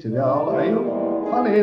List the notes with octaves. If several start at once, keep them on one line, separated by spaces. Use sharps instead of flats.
G#2 D4 D5
E3 F3 A3 E4 G4
E2 A#2 G3 G#3 B3 E4
C4 D#4 E4 G#4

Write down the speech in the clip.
tive a aula, aí eu falei,